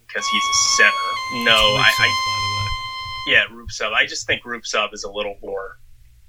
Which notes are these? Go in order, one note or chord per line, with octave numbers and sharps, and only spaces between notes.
C#6
C#6
C6